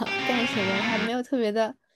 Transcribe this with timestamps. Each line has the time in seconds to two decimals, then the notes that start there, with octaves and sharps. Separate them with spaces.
0.07 G4
0.19 C#3 C4
0.35 C#4
0.53 A2 A#3
0.76 G#3 A3
0.88 F#2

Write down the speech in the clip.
干什么，还没有特别的